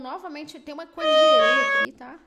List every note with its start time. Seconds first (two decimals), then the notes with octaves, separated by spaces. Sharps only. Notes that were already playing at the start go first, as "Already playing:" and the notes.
1.00 D#5
1.41 C#5